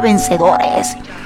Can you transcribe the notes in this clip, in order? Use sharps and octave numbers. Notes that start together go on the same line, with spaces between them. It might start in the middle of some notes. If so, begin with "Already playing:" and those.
Already playing: A4 F#5
B3
B3
G#5
B3 F#5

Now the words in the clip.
vencedores.